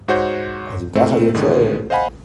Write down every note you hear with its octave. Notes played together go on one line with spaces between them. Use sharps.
G#2 F#4 C5 C#5 F#5 G6
A3 C4 E4
A2 D3 D#3 G#3
C5 D#5 F5 F#5 G#5 B5